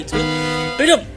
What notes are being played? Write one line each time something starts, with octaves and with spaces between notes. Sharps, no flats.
D#3 B3 F5 B5